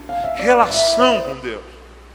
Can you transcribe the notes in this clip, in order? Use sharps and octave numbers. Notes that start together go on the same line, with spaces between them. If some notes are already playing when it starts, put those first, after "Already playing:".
Already playing: D4
F5
E5
D5
F4
E4
C5